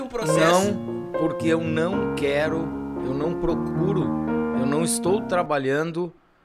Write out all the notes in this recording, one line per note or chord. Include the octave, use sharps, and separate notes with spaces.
A#4
C5
F3 C#5
A#2
F3
F3 C5
A#2
A#2
C#2 A#4
C#2
C#2
C#2
F3
F3
D#2
D#3
D#2
A#3 A#4
A#3
A#3
C2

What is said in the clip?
um processo. Não, porque eu não quero, eu não procuro, eu não estou trabalhando